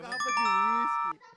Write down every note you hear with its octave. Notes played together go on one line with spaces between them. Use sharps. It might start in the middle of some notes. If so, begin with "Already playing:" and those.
A6
D6
D7
A#5
E6